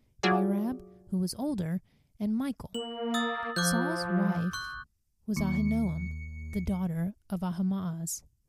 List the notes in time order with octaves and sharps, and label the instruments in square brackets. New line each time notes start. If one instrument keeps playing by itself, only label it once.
[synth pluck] F#3 F4 F#4 G#4 D5
[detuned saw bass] A#3 [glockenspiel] F#7
[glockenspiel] D#6 E6 A6
[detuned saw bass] F3 [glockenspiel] D6 F#6 G6
[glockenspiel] C#6 F#6
[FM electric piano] D#2 C#7